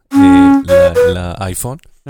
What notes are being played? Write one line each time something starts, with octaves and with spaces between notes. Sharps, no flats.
C#4
C#5
B4